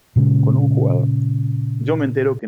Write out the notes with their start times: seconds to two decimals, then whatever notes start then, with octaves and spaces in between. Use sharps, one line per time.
0.16 A#2 C#3 G#3 C#4